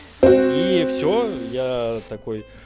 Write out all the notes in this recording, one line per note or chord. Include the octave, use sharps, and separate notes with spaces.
C4 F#4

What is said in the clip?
И все, я такой,